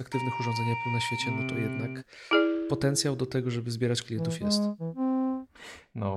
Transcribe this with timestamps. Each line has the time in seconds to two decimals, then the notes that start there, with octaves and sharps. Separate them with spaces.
0.12 A#5 D7
1.22 C3
2.31 E4 G#4 D5
4.16 E3
4.39 G#3
4.80 E3
4.95 C4